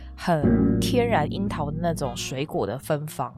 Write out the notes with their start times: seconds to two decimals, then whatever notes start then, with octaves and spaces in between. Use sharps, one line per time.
0.42 A1 F#2 A#2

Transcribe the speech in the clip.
很天然樱桃的那种水果的芬芳。